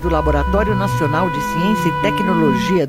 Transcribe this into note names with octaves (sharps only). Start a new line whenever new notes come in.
C2 B4
C2
F#3
B2
A#2
C4
G#3
F3
D3
D4
A3
F#3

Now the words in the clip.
do Laboratório Nacional de Ciência e Tecnologia